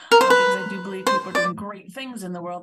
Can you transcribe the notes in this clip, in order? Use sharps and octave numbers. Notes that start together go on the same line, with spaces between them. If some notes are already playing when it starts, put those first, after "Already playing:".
A#4
C5
B4
C5
D5